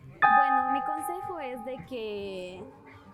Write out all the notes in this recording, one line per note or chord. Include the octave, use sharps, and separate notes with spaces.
G5 G#5 D#6 A6